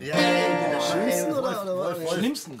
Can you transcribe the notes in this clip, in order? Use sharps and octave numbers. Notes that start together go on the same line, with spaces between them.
F3 A#3 D4